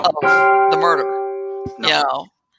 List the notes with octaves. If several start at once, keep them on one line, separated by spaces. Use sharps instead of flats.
G4 C#5 G5 C6 F6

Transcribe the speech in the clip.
of the murder? No. You know,